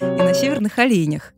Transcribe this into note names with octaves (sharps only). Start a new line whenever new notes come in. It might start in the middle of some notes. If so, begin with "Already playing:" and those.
Already playing: C3 F#3 C#5
C#5